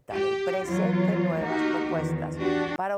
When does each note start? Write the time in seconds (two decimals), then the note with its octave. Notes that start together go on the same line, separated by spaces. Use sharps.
0.14 G4
0.68 E2 F#3 F4
1.41 A#3 D#4 F#4 G4 A#4
1.93 E2 D#3
2.38 D4 F#4 G4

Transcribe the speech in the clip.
Tadei presente nuevas propuestas para